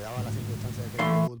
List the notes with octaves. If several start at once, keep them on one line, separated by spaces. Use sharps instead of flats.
A1 D2 G#2
E3 A3 C6